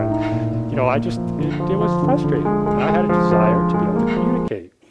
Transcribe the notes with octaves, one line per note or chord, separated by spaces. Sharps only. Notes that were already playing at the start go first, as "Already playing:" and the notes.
Already playing: A2
D#4
A#2
A#2
A#2
A#3
F3
D3
F3
F3
D3
D3
G#3
G#3
G#3
F3
F3
F3
G#3
A#3
F3